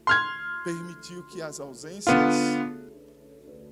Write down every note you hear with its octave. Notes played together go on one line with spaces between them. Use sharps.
C6 F6 G#6
D3 B3 F4